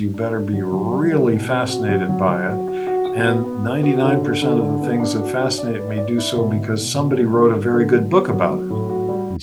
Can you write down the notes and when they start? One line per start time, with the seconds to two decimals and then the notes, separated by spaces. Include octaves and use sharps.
0.14 D4
0.34 D4
0.53 F#3
0.72 F#3
0.91 G3
1.12 G4
1.31 B2
1.50 C4
1.69 F#4
1.89 F#3
2.09 F#3
2.28 F#3
2.48 F#4
2.68 F#4
2.87 F#4
3.05 F#4
3.26 B3
3.44 B3
3.65 B3
3.83 F#4
4.03 D3
4.23 D3
4.42 D3
4.61 D3
4.81 B3
5.00 D4
5.20 F#4
5.39 D4
5.58 D5
5.79 B4
5.98 D5
6.17 E4
6.36 B2
6.56 B2
6.76 B2
6.94 B2
7.15 G3
7.34 D3
7.53 G3
7.73 D3
7.92 F#3
8.11 B3
8.31 F#3
8.50 F#3
8.70 A2
8.89 F#4
9.09 G3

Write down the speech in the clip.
you better be really fascinated by it. And 99% of the things that fascinate me do so because somebody wrote a very good book about it. Mhm.